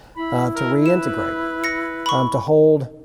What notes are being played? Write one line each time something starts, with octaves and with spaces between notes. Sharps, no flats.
E4 B5
A#4
B4 E7
A#6 C#7
B5 C#6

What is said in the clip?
uh, to reintegrate, um, to hold